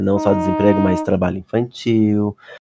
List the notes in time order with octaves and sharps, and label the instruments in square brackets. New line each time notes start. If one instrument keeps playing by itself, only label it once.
[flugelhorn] D#4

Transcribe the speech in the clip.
Não só desemprego, mas trabalho infantil,